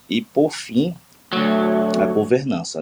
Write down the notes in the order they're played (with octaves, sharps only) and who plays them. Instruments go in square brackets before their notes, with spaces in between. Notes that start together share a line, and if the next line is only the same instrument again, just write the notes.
[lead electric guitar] D2 F#3 [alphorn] A3